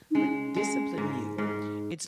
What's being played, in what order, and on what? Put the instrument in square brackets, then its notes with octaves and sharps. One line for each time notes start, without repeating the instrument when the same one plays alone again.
[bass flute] D#4
[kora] G#3 [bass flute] C#4
[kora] G#3
G#2
G#2